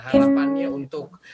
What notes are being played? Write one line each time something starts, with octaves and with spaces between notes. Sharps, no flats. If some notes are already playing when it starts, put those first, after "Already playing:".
C#4